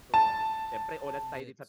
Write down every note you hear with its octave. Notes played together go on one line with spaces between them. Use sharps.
A5